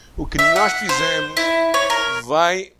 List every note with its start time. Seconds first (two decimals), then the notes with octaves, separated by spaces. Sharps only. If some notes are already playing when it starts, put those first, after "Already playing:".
0.39 E5
0.56 F#5
0.89 C5
1.37 E4
1.74 C#5
1.90 A#4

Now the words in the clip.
o que nós fizemos, vai